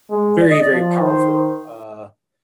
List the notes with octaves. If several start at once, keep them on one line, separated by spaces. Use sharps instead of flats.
G#3
D5
D#5
D5
F3
D#3 C5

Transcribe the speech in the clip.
very, very powerful. Uh,